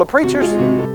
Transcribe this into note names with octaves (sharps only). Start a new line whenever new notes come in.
C3 F#4
G#3 F4
C3 F#4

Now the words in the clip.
of preachers.